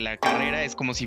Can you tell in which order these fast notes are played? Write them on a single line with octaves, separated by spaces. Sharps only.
C#4 G4 A#3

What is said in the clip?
la carrera es como si